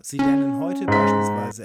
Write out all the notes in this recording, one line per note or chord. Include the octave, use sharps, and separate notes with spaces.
C#4
G#2 B6